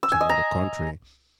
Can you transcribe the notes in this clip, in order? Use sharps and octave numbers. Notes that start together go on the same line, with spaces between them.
E6
G#5
D#5
A#5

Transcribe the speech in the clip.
to another country